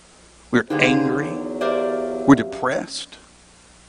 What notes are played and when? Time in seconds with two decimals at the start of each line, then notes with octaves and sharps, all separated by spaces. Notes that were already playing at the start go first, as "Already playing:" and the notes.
0.70 D3 A#3 B3 D#4 G4 G#4 C5
1.14 E2 F#3
1.61 G4 A#4 C5 D5 E5 F5